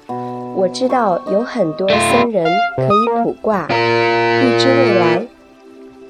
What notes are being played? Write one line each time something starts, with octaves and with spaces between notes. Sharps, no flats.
B2
C5 C#6
D#5
A3 F4
G3 C4
F5
C3
D#6
A#3
F4 A#4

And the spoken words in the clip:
我知道有很多僧人可以卜卦，预知未来。